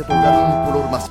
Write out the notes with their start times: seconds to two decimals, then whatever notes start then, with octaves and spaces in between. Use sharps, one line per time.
0.10 E2 E3 G5
0.25 E5